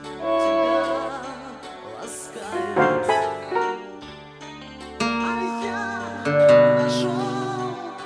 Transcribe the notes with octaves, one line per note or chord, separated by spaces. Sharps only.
E4 C#5
F4 F#4
D#2 A#2 D3 F#4 C5 F5
A4 E5 G#5 B5
F#4 A#4
A#3
D3
B2